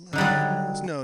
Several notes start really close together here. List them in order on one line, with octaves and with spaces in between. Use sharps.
D3 D#4 G3 F#3